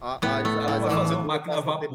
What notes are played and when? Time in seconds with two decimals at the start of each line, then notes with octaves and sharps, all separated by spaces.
0.22 A2 B3
0.45 A3
0.68 A2
0.90 E3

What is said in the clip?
As, as fazer uma máquina a vapor.